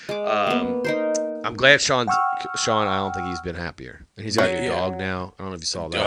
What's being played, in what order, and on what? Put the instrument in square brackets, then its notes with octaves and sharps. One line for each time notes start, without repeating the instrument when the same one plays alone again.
[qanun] G#3 D6
A#3 B3
D#4 A#4 C5
[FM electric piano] F#5 G5 C#6 E6 F6
[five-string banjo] F#3